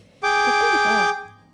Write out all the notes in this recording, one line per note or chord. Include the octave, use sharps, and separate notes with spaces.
G#4 G5 D6